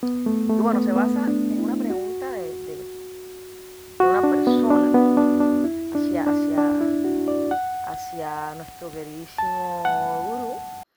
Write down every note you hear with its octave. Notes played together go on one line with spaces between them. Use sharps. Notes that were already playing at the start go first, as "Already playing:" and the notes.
B3
A3
A3
B3
B3
D4
E4
F#4
F#4
D4
B3
D4
B3
D4
D4
E4
D4
D4
D4
E4
F#4
D5
F#5
A5
F#5